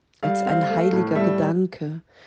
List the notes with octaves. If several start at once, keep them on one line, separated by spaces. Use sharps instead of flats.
G3 F5
C4 F5
A3
A2
G3 E5